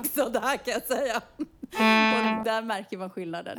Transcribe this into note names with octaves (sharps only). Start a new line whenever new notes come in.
A3